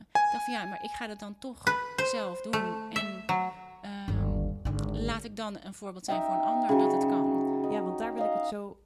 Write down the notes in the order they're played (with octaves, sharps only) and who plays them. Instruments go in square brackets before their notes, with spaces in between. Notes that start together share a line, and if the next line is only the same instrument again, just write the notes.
[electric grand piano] G#5
[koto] B4
C5
A3
E5
F#3
[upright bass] G1 D#2
G#1 D3
[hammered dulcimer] D#4 E5 G5
C#3 F#3
D#4
D#5 F5